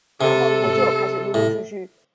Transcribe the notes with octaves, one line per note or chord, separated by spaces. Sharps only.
C3 A4
A2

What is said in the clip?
然后我就有开始陆陆续续